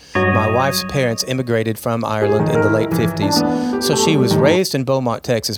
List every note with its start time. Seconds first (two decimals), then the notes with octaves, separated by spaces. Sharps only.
0.15 G2 F#3 C#5 D#5
2.22 G#4
2.39 D#3
2.55 A#4
2.68 E4
2.91 E3
3.22 D4
3.36 B3
3.73 G4
3.93 A3
4.06 G3
4.31 D#3
4.44 A3